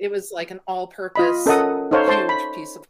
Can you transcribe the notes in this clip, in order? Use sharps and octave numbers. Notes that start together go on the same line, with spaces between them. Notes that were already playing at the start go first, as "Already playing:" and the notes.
F4 D#5 B5
C#4 A4 A#4 D#5 F#5 D#6
D#4 A4 C5 C#5 F5
C5 A5 C6
B5